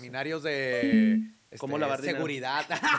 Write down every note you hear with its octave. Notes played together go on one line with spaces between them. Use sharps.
D5
C#4
A3